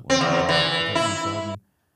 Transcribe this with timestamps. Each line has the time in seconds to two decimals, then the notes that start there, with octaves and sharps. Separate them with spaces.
0.10 C4
0.21 E2
0.49 E3
0.95 E4